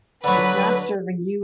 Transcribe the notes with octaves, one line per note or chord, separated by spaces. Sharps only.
D3 F#3 B4